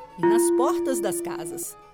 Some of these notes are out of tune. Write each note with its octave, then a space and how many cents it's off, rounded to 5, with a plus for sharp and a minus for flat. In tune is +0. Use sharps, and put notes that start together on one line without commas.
F4 -30